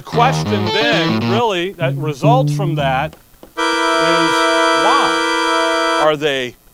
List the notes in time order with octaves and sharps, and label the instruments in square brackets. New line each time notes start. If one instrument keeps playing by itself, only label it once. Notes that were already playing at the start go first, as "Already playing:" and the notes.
[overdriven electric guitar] D#2
G#2
A4
D4
E3
A2
A#2
[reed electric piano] C#3
D3
D#2
[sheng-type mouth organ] E4 A#4 B4 E5 D6 G6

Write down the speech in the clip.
question then, really, that results from that is why are they